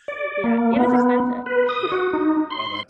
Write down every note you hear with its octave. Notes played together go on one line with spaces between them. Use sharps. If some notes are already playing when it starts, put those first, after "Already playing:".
D5
A#3
B3
B4
D#6
F#4
D#4
C6